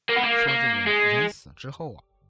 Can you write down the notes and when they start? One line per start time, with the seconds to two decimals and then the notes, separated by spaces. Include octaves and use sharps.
0.09 A#3
0.16 B3
0.23 A#3
0.48 A#3
0.86 G#3